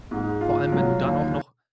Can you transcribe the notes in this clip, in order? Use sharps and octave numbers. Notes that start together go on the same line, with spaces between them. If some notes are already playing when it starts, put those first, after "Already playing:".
G#2
F4
F#3
D#2